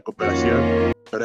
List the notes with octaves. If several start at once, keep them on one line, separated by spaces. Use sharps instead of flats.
F2 D#3 A#3 C#4 F4 F#4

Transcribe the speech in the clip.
cooperación, pero